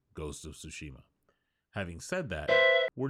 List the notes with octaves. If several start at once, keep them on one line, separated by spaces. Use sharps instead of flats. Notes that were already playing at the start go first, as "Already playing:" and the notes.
B4 C5 E5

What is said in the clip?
Ghost of Tsushima. Having said that, we're